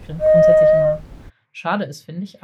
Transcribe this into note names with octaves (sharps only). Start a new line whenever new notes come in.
D#5